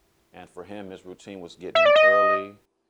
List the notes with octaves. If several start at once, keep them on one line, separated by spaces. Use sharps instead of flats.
E5
D5
D#5